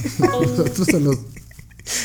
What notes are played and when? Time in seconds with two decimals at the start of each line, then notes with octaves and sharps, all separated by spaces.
0.22 F#4
0.28 C#5
0.33 B3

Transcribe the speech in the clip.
Nosotros a los.